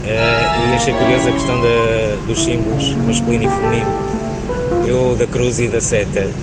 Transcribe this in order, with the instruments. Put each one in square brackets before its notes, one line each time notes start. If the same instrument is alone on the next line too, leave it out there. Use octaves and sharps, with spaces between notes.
[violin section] E5 G#5 A#5 E6 F6
A#3 A#5 A6
C#4 E4 G4 C#5
C6
[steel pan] E4
C#3
A#3
G4
A4
G4
A3
B4
F4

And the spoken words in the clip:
Eh, e achei curiosa a questão da- dos símbolos masculino e feminino. Eu, da cruz e da seta.